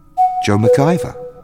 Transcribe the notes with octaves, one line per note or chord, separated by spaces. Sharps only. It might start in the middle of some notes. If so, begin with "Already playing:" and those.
F#5
B4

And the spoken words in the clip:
Joe McIver?